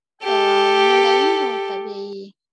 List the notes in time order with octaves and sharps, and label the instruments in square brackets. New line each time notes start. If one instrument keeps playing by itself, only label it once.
[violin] G4 A4